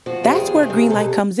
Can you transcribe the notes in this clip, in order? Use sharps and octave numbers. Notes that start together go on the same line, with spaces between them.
F3 F#4
E2 G4
G#4
E2
G4
G#4
C3
B2 A4